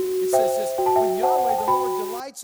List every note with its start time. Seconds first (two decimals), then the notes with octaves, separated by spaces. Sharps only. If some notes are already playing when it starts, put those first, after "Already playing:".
Already playing: F#4
0.33 C5 E5 G5
0.78 F#4 G5
0.86 A5
0.96 E5 G5
1.23 C5 F#5 A5
1.38 F#5
1.49 G5
1.58 A5
1.68 F#4 G5 B5